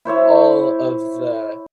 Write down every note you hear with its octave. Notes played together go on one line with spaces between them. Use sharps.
E4 C5 C#5 E5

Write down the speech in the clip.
all of the